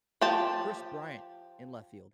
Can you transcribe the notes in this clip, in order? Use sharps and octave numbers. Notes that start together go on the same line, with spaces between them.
F3 G4 A5